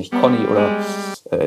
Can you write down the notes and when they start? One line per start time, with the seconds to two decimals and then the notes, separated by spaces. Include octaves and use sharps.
0.12 G3 B3
0.56 G#3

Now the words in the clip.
nicht, Conny oder äh,